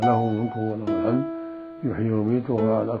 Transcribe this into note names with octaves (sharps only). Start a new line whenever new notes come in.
F#5
E4
A3